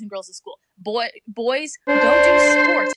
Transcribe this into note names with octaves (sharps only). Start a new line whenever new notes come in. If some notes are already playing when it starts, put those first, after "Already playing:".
D4 C5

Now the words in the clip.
and girls at school boy boys go do sports